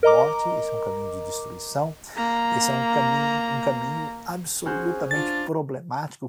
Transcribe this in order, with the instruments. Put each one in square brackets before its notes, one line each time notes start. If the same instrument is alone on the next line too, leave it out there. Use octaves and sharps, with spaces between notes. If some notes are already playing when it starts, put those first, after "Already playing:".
[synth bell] A#4 D#5 A#5 D6
[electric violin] A#3 A#5
[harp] C#4 F#4 C5 [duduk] G#4
[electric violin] D4 F4 [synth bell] A6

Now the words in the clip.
morte, esse é um caminho de destruição, esse é um caminho, um caminho absolutamente problemático